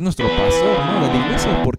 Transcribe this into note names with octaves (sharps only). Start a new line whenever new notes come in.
E2 B4
E3
C#3
E2
D3
E2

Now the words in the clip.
nuestro pastor, ¿no? De la iglesia. ¿Por